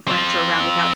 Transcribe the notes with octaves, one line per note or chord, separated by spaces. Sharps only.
C4 F4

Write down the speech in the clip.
furniture around without